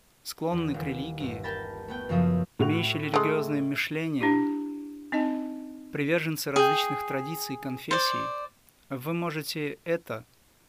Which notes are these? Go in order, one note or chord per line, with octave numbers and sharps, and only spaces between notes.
E2
D#1
G1
A#4 G5 A5 B5 A6
A3 B3 G5
F#2 C#3 F3 E5 D#6
A2 F#4 F7
G#3 A3
D4 E4 G4
C4 D#4 D#5 A5
G#4 G5
C5 D5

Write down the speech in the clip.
склонные к религии, имеющие религиозное мышление, приверженцы различных традиций и конфессий, вы можете это–